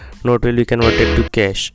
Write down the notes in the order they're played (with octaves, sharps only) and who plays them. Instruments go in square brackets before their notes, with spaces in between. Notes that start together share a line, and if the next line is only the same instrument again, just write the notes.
[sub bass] D2 [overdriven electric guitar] E3 G#3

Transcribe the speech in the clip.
note will be converted to cash.